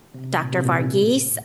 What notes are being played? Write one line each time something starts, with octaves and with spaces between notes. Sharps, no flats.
C3
A#2
C3
A#2
A2